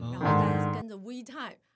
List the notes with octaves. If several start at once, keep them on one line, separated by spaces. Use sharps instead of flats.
G#2 D3 D#3